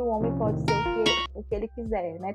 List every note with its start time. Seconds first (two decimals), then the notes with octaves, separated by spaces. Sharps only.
0.21 C3 F3 C#4
0.42 A2 C3 D#3
0.68 A#4
0.86 F4
1.06 A#5 B5 C#6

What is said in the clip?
O homem pode ser o que, o que ele quiser, né?